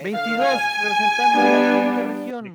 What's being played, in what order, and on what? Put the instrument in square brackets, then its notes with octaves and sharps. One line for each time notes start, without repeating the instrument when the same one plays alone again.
[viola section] F5
G#5
G3 B3 D4